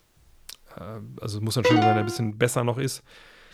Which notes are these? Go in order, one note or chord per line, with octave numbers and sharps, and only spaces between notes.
B4
D#4
F#5
F4